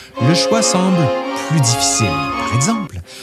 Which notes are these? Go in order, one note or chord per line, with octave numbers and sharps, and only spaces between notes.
C#4 F4 G#4 C5
A#3 C#4 F4 G#4
C4 F4 G#4 C5
C#4 G4 A#4
C#4 G#4 F5
C#4 F4 G#4 D#6
A#3 C#4 F4 G#4 C#6